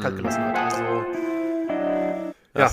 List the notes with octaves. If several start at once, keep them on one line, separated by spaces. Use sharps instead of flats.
A#3 F4 G#4 E5 G5
C5 F#5 G#5 A5 D#6
F4 C5
E4
F#3 D4 E4 D#5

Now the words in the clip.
kalt gelassen hat. Also, Das